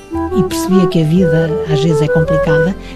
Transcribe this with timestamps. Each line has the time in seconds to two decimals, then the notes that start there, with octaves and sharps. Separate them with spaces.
0.11 E4
0.30 F#4
0.50 E4
0.70 F#4
1.19 B4
1.48 A4
1.68 G4
1.88 A4
2.07 B4
2.27 C#5
2.47 B4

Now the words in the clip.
e percebia que a vida às vezes é complicada,